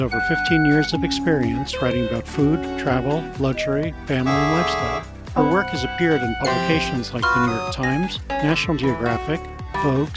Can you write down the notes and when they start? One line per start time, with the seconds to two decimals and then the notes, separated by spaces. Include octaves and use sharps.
0.11 F#5 F#6
0.93 C#4
1.74 C5
2.34 C#4 F#4
3.55 D#5
4.26 D3 G#4 E5 C#6 D6 E6
5.36 B3 C4 C5 F#5 B5 D#6
6.45 F3 C4 G4 C5 E5 C6 C7
7.23 F4 F#4 B4 C6 F6
7.47 F#3 D#6
7.83 G#5 A#6
8.30 C#4
8.49 D3
8.83 E3
9.06 F#4
9.74 G3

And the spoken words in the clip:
over 15 years of experience writing about food, travel, luxury, family, and lifestyle. Her work has appeared in publications like the New York Times, National Geographic, Vogue,